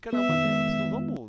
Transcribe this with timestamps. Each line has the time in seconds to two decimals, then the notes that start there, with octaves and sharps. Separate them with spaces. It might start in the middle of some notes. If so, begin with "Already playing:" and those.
0.13 B3 E5
0.29 D#3
0.45 G#3